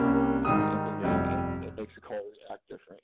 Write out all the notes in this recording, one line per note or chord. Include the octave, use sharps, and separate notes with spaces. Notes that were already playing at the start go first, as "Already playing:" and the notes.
Already playing: C2 C3 G3 A#3 C#4
G#2 D#3 G3 D#6
G1 F2 C3 G3